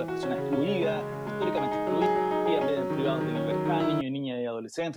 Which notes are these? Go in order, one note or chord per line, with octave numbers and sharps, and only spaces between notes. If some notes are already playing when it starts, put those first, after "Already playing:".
Already playing: E3
F#4
C#4
C#3
C#4
C#3
G#3
G#3
C#3
G#3
D#4
G#4
D#4
F#3
G#4
F#3
D#4
G#4
C#4
F#3
D#3
D#3
D#3
C#4
F#3
D#3
E4